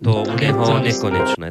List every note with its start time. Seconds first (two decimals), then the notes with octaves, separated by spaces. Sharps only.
0.16 C4 F4
0.48 G3 G4
0.80 C4
1.11 A#4
1.20 C5